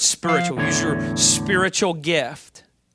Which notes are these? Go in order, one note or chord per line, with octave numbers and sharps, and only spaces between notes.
F3 F5
E2 A2 D3 C#5